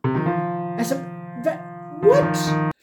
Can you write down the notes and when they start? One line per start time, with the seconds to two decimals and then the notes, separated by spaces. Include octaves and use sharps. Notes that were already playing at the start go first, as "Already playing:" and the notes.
0.04 C3
0.15 D#3
0.26 F3
2.02 F3
2.12 D#3
2.22 F3
2.47 D#3